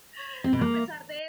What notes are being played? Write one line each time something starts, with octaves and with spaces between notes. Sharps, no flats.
C4
B2
A#3